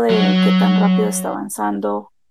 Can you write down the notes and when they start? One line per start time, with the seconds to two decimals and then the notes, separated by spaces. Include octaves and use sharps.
0.10 F#3